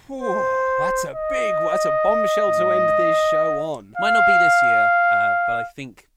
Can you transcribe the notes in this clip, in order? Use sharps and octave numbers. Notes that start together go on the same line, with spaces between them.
C5
D#5
F5